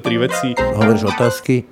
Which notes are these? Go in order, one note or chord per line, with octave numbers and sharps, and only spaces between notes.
F3 D5 D6
B4 C5 D#5 F5
B1 G#3 C4 C5 A#5 C7
A3 B3 A#4 D5 F5 G5
F#5 G5 A5 B5 D6 D#6
C5 F#6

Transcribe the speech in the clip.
tri veci. Hovoríš otázky.